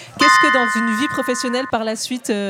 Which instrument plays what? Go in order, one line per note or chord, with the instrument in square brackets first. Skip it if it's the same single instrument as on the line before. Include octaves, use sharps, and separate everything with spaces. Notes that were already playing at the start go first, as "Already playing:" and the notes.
[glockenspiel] C6 D#6 F#6 A6 A#6 C7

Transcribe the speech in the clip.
qu'est-ce que dans une vie professionnelle par la suite